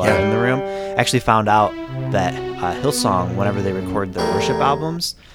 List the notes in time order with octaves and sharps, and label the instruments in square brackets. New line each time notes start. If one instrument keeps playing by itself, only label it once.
[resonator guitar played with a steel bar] G3
[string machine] E4
C3
F#4
B3
A#2
A4
F#2
[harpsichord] E2 G3 A3 G#4 A#4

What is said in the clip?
are in the room. I Actually, found out that uh, Hillsong, whenever they record their worship albums,